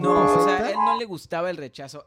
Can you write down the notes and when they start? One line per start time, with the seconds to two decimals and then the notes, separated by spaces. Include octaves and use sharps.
0.01 D4 G#4 F5 C#6
0.75 G#5 A5 B5 C6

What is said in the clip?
No, o sea, él no le gustaba el rechazo.